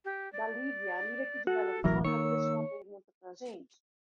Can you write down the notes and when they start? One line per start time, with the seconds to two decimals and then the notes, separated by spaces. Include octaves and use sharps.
0.05 G4
0.33 D5
1.47 F#4 A4
1.84 E1 A1 E3 F#3 A#4
2.04 D#3 A#3 C#5 E6